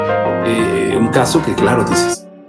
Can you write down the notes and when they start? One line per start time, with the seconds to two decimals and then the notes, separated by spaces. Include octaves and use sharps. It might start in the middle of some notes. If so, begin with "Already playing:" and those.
Already playing: G#2 A#4 D#5
0.09 C5 F5
0.25 F3 G#3 C4 A#4 D#5
0.42 F4
0.58 F2 F4
0.91 C3 D#3
1.25 C2
1.58 A#2 F3
1.92 F4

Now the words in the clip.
Eh, un caso que, claro, dices,